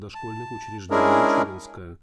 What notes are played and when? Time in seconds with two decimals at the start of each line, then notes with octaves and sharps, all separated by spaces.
0.15 A5
0.90 G#3 C#4 D4 E4 G#4 A#4